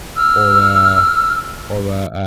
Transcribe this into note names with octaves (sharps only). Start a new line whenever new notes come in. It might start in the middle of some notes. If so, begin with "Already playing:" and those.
E6 F6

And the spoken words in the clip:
or a or a